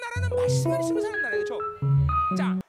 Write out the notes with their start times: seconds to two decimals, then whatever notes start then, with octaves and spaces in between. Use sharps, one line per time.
0.16 F#2
0.32 B4
0.48 C3
0.66 E4
0.95 G#4
1.14 G#6
1.33 G#4
1.60 E6
1.82 C#3
1.97 D#2
2.09 D#6
2.31 F#3